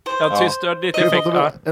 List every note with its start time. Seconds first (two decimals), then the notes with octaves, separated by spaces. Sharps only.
0.06 C5
0.94 D#5